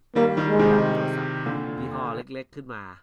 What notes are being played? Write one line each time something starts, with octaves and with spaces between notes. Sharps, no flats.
D#3 G3 A#3
D#3 G3
G#3
C3 D#3
A#2 D3